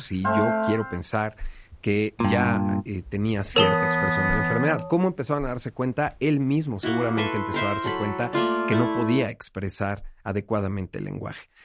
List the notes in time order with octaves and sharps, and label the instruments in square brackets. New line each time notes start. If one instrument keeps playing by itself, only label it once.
[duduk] A3 [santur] C4 C5 F5
[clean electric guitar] G2 A#2
[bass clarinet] E3 [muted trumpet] B3 [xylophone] A#4 E7 G7 [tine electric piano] C#5 A5 D#6
[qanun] A#3 E4 F#4
A4 B4 E5 C6
A#4 C5 E5
F#3 A4 B5
A3 A#3 F4 D5
A3 E4